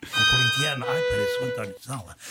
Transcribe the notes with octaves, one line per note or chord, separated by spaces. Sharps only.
D#6 G6
B4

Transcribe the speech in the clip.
no Politeama. Ai, parece o António Sala.